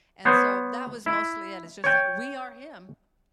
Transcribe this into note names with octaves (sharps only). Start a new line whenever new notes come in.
B3 C5 C#5
E4
C#5 G5